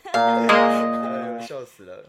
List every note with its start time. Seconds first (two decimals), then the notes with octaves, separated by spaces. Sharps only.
0.14 A#2 F5
0.49 G#3 A#3 D#5